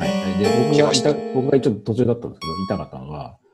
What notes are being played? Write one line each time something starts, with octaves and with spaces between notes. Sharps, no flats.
F#3 G3 D4 F#4
A3 A#3 G#4 A4 G5 A5
C#6